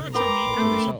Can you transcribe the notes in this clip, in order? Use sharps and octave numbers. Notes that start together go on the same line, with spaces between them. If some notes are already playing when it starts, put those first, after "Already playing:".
A#4 B4 G5 A#5 C6 D6
A3